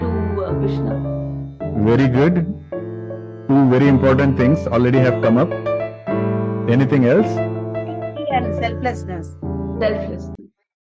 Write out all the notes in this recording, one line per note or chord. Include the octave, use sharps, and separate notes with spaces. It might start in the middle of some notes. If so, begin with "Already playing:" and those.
Already playing: F2 E3 G3
G4
G4
C#2 C#3 E3 A4
A4
A4
C#5
D5
E2 D3 G3 E5
F5
E5
E5
D5
A2 F3 C#5
C#5
F5
F2 C#3 G3 E5
D5
A2 F3 E5
E5
C#5
C#5
D5
E5
A2 G3 E5
A2 F3 F5
E5
E5
E5
F5
E5
D5
F2 D3 F3 C#5
D5
C#5
E2 C#3 E3 G3
A#4
C#5
D5
E5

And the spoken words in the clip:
to uh, Krishna. Very good. Two very important things already have come up. Anything else? purity and selflessness. Selflessness.